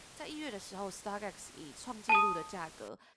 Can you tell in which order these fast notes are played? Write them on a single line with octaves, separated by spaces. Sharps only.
A5 D#7 D#6